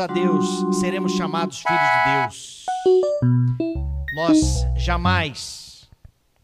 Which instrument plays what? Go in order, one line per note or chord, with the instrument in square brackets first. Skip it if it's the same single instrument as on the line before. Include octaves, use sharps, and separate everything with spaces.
[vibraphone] F#3 G3 D4 F4 F#4 C6
[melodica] E5 F#5 G#5 B5
[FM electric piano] F#5
F#4
D5
B2
E4
C#2
A#6
D#4
C2
B1
F#2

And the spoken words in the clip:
a Deus, seremos chamados filhos de Deus nós jamais